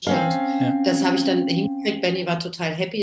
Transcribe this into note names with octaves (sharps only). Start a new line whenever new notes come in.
C4 C#4 F5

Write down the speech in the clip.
Und ja. das habe ich dann hingekriegt. Benny war total happy.